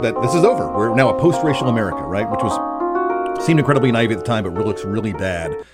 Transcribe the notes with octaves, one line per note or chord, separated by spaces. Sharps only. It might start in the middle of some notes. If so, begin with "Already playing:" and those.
Already playing: D#4 F#4 A4
C4
A#3
C4
A#3
C4
C4
C4
A#3
C#4
D#4
C#4
A#3
C4
C#4
D#4
F4
F#4
A#4
A#4
A4
A4
A#4
A4